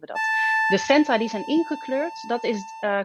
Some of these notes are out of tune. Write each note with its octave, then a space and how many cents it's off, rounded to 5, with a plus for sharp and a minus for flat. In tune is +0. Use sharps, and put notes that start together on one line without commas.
A5 +0
A5 +20